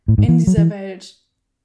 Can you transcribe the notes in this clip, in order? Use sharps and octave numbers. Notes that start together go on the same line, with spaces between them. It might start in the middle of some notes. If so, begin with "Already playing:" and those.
A2
G#2
E3
F#3
E3